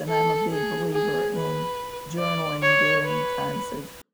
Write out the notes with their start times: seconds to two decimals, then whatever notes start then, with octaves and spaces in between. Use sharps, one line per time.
0.08 A4
0.51 G#4
0.92 G#4
1.35 B4
2.19 D5
2.62 C#5
3.04 B4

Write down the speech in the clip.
And I'm a big believer in journaling during times of